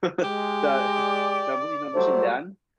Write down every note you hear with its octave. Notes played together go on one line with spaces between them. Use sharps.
G#3 G4
D5
F#3 G3 A3 C5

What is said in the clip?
da, da muss ich noch ein bisschen lernen